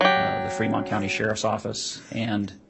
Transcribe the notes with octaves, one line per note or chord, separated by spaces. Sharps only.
F#3 G4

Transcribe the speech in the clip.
uh, the Fremont County Sheriff's Office, and